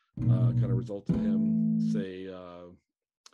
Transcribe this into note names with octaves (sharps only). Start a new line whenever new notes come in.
B1 A#2
E3 A3